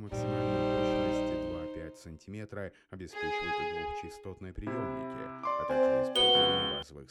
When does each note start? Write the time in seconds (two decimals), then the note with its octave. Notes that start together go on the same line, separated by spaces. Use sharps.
0.12 A#1 A#2 G3 D#4 C5
3.15 G#4
4.67 C3 E4
5.43 D5 C6 D6
5.69 C4 D5 G#5
6.16 B3 F#4 G7
6.35 C#2